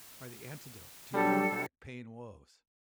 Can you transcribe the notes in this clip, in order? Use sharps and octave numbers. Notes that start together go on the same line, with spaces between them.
F#3 G3 D4 A4